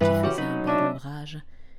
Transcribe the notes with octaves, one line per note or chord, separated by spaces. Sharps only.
G2 E3 B4
C#4 F#4 G4 F#5
F#3 C#4 D#4 B5
D4 D#5 E5